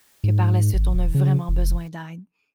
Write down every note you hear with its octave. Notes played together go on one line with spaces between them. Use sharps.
G#2
G#1
D#1
C#3
F1